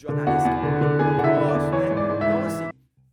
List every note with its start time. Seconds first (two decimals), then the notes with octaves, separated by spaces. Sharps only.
0.09 D3
0.27 E2 F#4 F#5
0.45 E2
0.63 D3
0.81 D3
0.99 E2 G#4 G#5
1.18 D3 F#5
1.24 E4 E5
1.37 D3
1.48 D5
1.55 E2
1.72 E3 C#5
1.91 G#2
1.97 D5
2.10 G#2
2.21 E4 E5
2.27 E3
2.46 E3